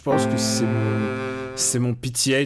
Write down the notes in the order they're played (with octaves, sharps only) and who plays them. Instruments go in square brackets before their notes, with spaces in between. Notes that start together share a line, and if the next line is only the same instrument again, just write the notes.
[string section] A2 [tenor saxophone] C3 [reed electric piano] C4 G4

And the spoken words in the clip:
pense que c'est mon c'est mon PTA